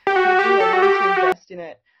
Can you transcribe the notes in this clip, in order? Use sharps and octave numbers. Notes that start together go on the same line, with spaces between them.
G4
F#4
G4
A4
F#4
G4
F#4